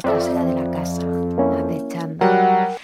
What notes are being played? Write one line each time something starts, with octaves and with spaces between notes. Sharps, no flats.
F2 C4 D5 E5
A#3 C#4 E4
F#3 G3 A#4 F#5 G5